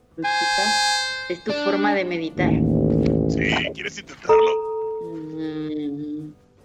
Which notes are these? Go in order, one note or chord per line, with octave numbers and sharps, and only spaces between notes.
C5 G#5
D4
A1 D#2
A4 A#5